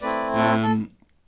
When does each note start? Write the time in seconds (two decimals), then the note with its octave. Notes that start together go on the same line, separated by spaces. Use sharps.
0.01 A3 C4 E4 B4 D5
0.39 A4
0.62 A4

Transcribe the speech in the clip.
Ehm,